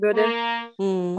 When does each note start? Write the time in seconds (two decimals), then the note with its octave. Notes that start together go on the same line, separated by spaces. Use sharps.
0.13 A#3